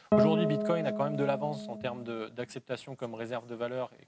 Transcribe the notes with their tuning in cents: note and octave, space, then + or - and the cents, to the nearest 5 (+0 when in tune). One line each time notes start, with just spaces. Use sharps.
G#3 +15 E5 -45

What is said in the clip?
Aujourd'hui, Bitcoin a quand même de l'avance en termes d'acceptation comme réserve de valeur et